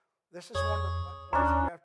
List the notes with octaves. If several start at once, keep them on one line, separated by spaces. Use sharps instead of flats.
F2 G#4 C#5
D#2 C#4 D4 A#5